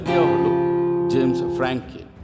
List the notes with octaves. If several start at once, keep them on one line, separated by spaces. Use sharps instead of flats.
C#3 F3 G4